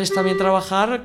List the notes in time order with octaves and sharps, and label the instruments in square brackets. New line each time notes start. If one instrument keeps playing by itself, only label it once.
[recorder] G4